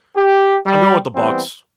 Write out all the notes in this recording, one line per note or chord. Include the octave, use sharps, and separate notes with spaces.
G4
G3
E3 G3 B3 C4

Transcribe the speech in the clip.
I'm going with the Bucks.